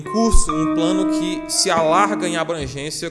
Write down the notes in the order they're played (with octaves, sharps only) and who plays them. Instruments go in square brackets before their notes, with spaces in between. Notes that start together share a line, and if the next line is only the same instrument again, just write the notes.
[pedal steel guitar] F#4 [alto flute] C6
[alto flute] D#4 [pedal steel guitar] D#5 C#6 D6
[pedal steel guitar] E4
[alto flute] F5
[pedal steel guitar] A3 D#4